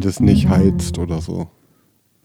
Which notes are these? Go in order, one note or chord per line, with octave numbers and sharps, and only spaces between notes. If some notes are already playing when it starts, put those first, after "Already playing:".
F1 D#2 C#3 B3
G#3
F#3
F3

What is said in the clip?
das nicht heizt oder so.